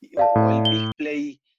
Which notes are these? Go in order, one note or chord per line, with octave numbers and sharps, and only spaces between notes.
D5 F5 A5
A2
G7